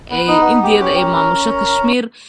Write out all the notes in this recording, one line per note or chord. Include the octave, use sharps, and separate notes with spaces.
B3
D#4
B3
G4
C#4
A#4
C#4
C#4
A#4
C#4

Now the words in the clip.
ee indiyada ee maamusho kashmiir